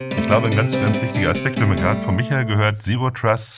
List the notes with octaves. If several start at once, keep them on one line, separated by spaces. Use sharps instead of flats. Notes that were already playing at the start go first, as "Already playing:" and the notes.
Already playing: C3
G3
A3
C3
A4
C3
G3 C4
A3
C3 C4
C3 D4
C3 C4
C3 A3
G3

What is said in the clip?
Ich glaube, ein ganz, ganz wichtiger Aspekt, wir haben gerade von Michael gehört, Zero Trust,